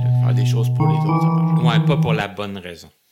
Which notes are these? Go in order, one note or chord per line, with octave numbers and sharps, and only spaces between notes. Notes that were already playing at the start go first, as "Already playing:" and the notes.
Already playing: B2
D#3
E3